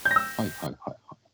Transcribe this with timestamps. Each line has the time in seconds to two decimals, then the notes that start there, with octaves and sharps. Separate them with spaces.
0.05 G6
0.11 A#6
0.16 E6